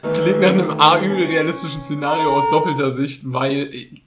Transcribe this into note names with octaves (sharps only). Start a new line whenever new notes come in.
D#3 E3 A3
C#4
A4 A#5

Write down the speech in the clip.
Klingt nach einem A übel realistischen Szenario aus doppelter Sicht, weil äh,